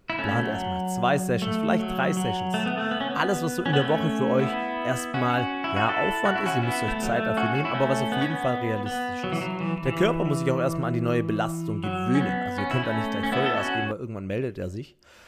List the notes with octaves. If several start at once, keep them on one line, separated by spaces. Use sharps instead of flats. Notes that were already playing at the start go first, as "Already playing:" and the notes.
E4
A3 C#4
F#3
A3
F#3
F#3
A3
B3
A3
B3
C#4
B3
C#4
B3
A3 C#4
B3 E4
C#4 F#4
E4
F#4
E4 A4
F#4
E4
C#4 F#4
B3 E4
A3
F#3
A3
C#4 F#4
F#4
E4
A3 C#4
B3
C#4
B3
B3
F#3
E3
F#3
E3
E3
F#3
C#4
B3
C#4
E4
A3 C#4
C#4
B3 E4
A4
C#4 F#4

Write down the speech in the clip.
Plant erstmal zwei Sessions, vielleicht drei Sessions alles, was so in der Woche für euch erstmal, ja, Aufwand ist, ihr müsst euch Zeit dafür nehmen, aber was auf jeden Fall realistisch ist. Der Körper muss sich auch erstmal an die neue Belastung gewöhnen. Also ihr könnt da nicht gleich Vollgas geben, weil irgendwann meldet er sich.